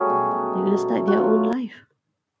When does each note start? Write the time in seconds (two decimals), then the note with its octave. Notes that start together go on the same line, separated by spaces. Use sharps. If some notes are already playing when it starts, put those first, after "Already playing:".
Already playing: F#3 G3 A3 C#4 G#4
0.10 B2
0.31 B2
0.53 B2
0.74 B2
0.97 A3
1.08 F#4
1.17 F#3 F4